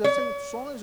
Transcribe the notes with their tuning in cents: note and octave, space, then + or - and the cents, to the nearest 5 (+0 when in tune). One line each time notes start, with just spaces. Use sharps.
C#5 +40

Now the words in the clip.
eu tenho sonhos,